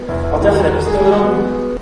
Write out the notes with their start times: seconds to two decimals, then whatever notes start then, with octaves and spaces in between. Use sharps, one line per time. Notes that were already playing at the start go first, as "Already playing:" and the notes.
Already playing: B3
0.09 E2 E4
0.42 E4
0.47 D#3 F#4
0.85 G#3 G#4
1.11 F#4
1.24 B3